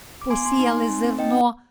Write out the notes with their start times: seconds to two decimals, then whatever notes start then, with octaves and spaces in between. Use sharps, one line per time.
0.21 D6
0.30 B3 G#5 C6
0.45 B3 G#5 C6
0.59 D#4
0.75 D#4
0.90 C4
1.04 C4
1.19 D#4 D#5 G5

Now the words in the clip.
посіяли зерно